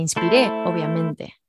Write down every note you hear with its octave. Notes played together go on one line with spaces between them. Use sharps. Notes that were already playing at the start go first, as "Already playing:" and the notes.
A3 E4 A4 C5